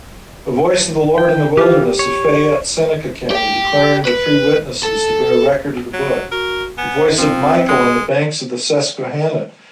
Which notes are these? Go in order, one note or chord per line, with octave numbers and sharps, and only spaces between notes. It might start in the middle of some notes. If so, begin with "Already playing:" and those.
G5
E3 F4 G4
C#5
G4 G5
B4
A4
F#3
F#4 A#4
B3 G#5
C5
F3 C4
G#3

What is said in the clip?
The voice of the Lord in the wilderness of Fayette, Seneca County, declaring the three witnesses to bear record of the book. The voice of Michael on the banks of the Susquehanna,